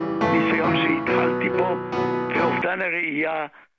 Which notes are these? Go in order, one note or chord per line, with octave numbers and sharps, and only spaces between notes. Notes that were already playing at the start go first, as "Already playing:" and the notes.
Already playing: C#3 E3 G3
C#3 E3 A3
C#3 E3
B2 F#3 B3
B2 F#3
B2 F#3 B3
B2 F#3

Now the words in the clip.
ניסיון שהתחלתי בו ואובדן הראייה